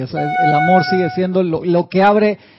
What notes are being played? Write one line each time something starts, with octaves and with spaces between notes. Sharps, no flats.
F#5